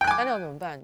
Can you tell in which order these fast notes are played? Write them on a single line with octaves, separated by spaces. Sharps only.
G5 F#6 G#5 D6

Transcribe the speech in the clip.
删掉怎么办？